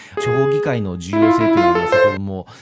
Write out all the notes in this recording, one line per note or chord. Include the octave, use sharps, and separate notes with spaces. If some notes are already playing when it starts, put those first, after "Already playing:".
G#4
E4
F4
E4
F4
A4
C5